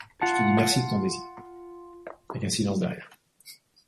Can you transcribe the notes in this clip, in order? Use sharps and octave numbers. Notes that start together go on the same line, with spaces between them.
F4 F#5 A5